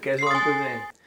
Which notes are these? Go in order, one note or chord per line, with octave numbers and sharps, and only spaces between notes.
G#5 C6 D#6 A6 C7